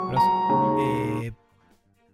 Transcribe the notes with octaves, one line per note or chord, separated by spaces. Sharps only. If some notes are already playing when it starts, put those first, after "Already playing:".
Already playing: F#3 C#6
A#5
D#2 C#3 G#3 A#5